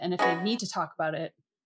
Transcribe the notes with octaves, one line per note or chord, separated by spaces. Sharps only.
G#3 C#4 F#4 B4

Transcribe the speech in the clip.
And if they need to talk about it,